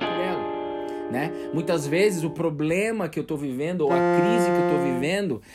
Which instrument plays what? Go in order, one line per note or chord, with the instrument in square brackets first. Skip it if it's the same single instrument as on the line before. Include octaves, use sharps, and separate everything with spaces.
[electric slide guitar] D4 F4 G4 G#4 D5 D#5
[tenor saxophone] F3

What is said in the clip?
por ela né? Muitas vezes o problema que eu estou vivendo ou a crise que eu estou vivendo